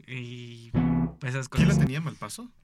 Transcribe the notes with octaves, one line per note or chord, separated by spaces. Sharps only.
C2 C3 E3 B3
D2 D3 F3 A3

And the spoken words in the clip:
Y pues esas cosas. ¿Quién la tenía Malpaso?